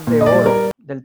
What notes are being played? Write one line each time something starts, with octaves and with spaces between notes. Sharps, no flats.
A#2
D#5
D5
G3
A#4